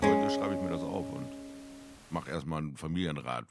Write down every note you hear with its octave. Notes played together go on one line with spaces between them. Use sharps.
G#3 C#4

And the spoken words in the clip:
Heute schreibe ich mir das auf und mach erstmal einen Familienrat.